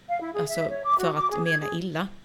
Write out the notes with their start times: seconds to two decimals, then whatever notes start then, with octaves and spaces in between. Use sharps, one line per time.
0.09 F5
0.22 E4
0.35 G#4
0.48 E5
0.69 C#5
0.84 D6
0.99 F#4
1.15 D6
1.30 G#4
1.47 G#6
1.62 G#4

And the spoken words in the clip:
alltså, för att mena illa.